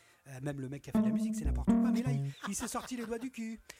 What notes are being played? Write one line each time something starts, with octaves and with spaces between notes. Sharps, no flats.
G#3 A3
B1
G3 A#3
C#3